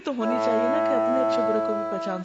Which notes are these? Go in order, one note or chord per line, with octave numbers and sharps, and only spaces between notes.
A2 E4